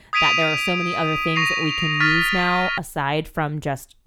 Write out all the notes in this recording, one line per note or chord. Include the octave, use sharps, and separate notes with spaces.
D#6 G#6 B6 D7 D#7 F7
C#6 A#6 C7 F7
C#6 F6 A6 B6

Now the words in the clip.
that there are so many other things that we can use now aside from just